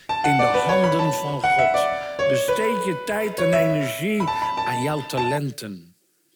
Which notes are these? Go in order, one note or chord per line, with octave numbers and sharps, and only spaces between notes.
A5
F#5
D5
B4
C#5
B5
A5
F#5
E5
D5
C#5
B4
C#5
E5
B5
A5
B5
A5
A5